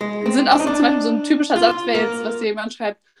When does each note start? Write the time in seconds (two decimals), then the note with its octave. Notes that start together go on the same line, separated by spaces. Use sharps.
0.01 G#3
0.26 C4
0.52 D4
0.60 D#4
0.67 D4
1.56 F4
1.94 A#3